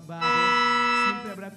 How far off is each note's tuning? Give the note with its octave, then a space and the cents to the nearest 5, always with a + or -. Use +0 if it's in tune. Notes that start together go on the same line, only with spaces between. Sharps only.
B3 -40 B5 +0 E6 +0